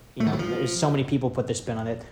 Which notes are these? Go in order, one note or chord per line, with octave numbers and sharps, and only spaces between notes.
A3
D#3
F#3
F3